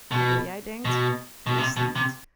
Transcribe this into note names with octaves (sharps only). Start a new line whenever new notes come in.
B2
B2
B2
C3
B2
C3